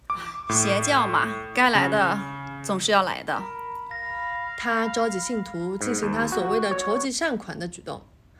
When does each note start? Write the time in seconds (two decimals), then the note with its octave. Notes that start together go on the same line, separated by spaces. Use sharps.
0.10 D6
0.49 A2
1.75 C#3
3.32 A#4 A#5 B5
3.91 F5 A#6
5.81 G#2
6.03 D#2
6.32 F#4
6.71 C#5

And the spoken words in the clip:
邪教嘛，该来的总是要来的。他召集信徒进行他所谓的筹集善款的举动，